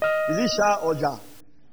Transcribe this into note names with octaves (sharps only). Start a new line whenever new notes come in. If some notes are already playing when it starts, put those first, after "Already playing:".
D#5 F6